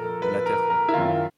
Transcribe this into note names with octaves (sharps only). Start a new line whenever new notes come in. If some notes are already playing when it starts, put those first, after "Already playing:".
Already playing: A#2 F3 A4 A#4
B4
A#4
A#4
E4
F#2 D#3 F4